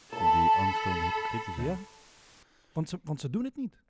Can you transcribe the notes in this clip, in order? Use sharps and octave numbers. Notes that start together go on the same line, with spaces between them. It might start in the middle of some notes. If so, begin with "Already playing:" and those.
A4 A5 B5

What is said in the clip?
Die angst om hypocriet te zijn. Ja? Want ze, want ze doen het niet.